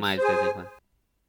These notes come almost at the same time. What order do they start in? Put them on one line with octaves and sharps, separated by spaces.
C5 G#4 G#5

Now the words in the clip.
mais de vez em quando.